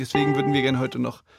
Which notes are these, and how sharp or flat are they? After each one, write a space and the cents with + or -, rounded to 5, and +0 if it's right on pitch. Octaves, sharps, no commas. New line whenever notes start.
G4 +15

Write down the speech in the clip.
Deswegen würden wir gerne heute noch